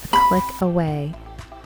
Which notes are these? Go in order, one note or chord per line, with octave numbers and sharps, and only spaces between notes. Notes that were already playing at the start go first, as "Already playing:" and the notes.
B5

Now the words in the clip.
a click away.